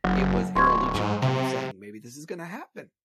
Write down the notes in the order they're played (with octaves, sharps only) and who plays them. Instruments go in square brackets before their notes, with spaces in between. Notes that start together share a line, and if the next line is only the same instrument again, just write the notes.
[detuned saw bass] F#1 [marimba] F#3
[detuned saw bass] D1 [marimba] C6 C#6 G#6
[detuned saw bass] G#2
C3